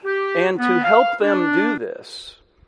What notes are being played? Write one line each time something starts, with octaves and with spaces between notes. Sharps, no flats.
G4
B3
F5
D4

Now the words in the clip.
And to help them do this,